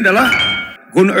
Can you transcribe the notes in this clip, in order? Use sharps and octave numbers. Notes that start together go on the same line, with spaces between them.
F6
F#7
C#7
G7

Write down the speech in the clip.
adalah Gunung